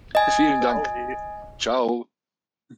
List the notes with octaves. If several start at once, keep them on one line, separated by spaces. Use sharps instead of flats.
D#5 G#5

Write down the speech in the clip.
Vielen Dank. Ciao.